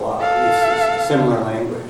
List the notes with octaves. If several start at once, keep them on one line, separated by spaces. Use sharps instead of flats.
A4 F5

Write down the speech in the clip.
law." It's, it's similar language.